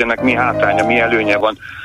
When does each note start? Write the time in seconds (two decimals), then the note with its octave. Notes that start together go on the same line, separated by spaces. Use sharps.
0.18 G#1 G#2 D#3 D5
0.54 D#5
0.63 F5
0.72 G5
0.79 F5
1.24 D#5